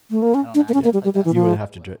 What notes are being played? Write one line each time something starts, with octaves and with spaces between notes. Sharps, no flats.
A3
A#3
C#4
D4
A#3
C#4
A#3
G3
G3
G3
E3
F3